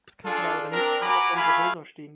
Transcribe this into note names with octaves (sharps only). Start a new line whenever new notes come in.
D4 F4 G#4 A4
C4 D4 A#4
F#4 G#5 A#5 B5 D6
A3 F4 F5 G#5 B5